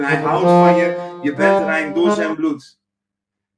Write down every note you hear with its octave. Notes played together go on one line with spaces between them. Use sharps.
D#3
D#3
D#3
F3
G3
G#3